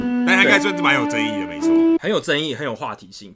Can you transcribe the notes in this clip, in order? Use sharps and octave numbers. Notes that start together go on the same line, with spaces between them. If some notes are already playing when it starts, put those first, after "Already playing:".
Already playing: B3
D4
E4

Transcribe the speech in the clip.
但他应该算是蛮有争议的，没错，很有争议，很有话题性。